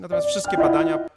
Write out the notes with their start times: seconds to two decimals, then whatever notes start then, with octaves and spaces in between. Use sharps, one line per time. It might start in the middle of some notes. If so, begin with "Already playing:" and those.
0.12 D5
0.44 G5 F6
0.57 E4 F4 D#5 F#5